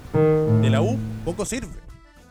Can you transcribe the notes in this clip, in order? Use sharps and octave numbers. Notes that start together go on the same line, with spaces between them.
D#3
A2